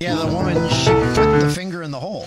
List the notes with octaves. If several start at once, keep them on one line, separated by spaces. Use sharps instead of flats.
G#2 E3
F1
F2 D3
F1 B4
E2 C3
C2 A4
B2
D2 A4
D3